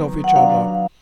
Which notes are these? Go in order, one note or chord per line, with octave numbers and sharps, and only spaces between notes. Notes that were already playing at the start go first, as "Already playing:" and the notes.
Already playing: D#3 F#3 B3
F#5
F#3 B3 D4 F5